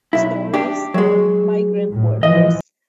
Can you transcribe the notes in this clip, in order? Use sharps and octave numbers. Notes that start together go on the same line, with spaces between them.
B1 E4
D4 G4
F#3 G#3
A2
E3 F3 D#5